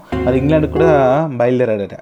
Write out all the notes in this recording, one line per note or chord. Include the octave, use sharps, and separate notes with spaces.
D#2 G#2 C4 F#4 F5
F#4 G#4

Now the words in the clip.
మరి ఇంగ్లాండ్ కూడా బయలుదేరాడట.